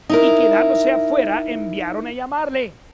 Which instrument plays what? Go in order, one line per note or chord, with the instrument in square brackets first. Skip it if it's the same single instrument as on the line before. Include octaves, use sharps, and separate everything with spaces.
[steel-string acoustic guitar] D#4 E4 A#4